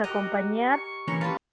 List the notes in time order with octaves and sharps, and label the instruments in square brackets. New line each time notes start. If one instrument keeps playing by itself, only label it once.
[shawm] F#4 [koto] G4 A#4 D#5
[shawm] C#6
[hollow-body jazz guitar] E3 A#3 C#4 [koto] A#4 [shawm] C#6
[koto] G3 F4 [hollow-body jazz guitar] B4 [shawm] A5